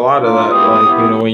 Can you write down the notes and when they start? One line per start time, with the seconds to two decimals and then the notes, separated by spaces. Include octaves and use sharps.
0.19 A#3 D4 F4
0.50 G#3 B3 E4 G4 D#6
0.83 B3 E4 G4